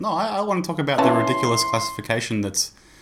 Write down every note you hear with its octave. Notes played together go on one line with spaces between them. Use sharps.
E3 C#4 A5 C6